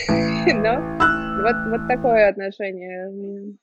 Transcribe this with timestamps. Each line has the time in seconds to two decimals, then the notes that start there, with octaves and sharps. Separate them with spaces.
0.09 A1
1.00 E6 F#6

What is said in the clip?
но вот, вот такое отношение.